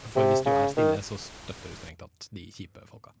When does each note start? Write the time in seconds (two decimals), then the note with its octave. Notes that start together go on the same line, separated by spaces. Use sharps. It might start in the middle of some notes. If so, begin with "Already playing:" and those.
0.16 C3
0.46 C#3
0.77 D#3